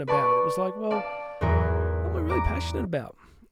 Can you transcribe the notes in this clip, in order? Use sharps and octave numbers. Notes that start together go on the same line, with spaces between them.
B4 D5 A5 C#6
D5 F5 A5
E2 G#2 E3 F#3 A#4
A#5 D6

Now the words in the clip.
about it. It was like, well, what am I really passionate about?